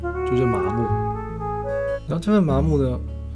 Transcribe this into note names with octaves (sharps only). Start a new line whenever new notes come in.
F4
F#4
G4
G#4
A4
G#4
B4 C#5